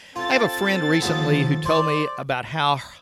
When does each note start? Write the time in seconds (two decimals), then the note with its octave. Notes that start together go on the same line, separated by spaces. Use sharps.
0.16 C4 F4 A4 A6
1.02 D#2 F3 B3
1.65 C5 D5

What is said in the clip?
I have a friend recently who told me about how